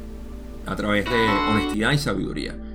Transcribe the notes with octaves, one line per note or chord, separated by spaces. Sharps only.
C#4 E4 F#4
D4 F#4 A4 C6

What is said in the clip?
a través de honestidad y sabiduría,